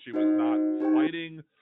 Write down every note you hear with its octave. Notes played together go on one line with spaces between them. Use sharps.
D#4 F#4 C5 D#5
D#4 G4 C5 G5